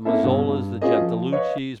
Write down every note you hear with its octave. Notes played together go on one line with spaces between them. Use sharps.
A#3 C4 C#4 E4 A4 E5
G2 B2 C#4
G2
C#4 F4 F#4 G#4 A#4 D#5
F3
B4 C#5 D#5 F5